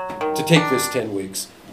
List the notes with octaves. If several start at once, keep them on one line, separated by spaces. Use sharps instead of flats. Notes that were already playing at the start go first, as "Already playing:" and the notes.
Already playing: F#3
D#3
D4